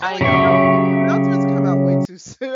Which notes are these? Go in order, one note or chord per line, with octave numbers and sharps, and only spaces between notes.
C#3 F#3 G4 E5 C#6